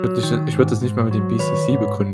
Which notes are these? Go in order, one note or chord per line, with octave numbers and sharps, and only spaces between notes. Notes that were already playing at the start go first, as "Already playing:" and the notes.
Already playing: F#3
D#3
G#2
G#2
F#3
D#3 B4 C#5
G#2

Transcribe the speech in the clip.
würd nicht, ich würde das nicht mal mit dem BCC begründen.